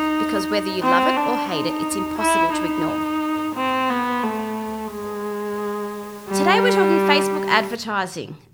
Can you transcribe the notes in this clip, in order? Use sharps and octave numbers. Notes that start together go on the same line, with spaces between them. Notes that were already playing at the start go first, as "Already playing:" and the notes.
Already playing: D#4
C4
D4
D#4
E4
D#4
C4
B3
A3
G#3
G3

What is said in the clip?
because whether you love it or hate it, it's impossible to ignore. Today, we're talking Facebook advertising.